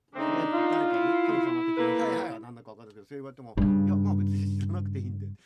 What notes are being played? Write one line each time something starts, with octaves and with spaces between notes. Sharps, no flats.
C#3 A3 C4 D4 D#4
F4
E4
A#3 A4 B4
G2 C#3